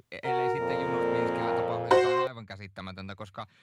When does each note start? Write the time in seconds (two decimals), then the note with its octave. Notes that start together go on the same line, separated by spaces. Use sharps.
0.25 F#4 A#4
0.58 F2 A#2
1.91 F#4 C5 C6